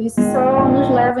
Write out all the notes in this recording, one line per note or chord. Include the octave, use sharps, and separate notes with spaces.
C#3
A#2 D#3 G#3
A#1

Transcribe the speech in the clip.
isso só nos leva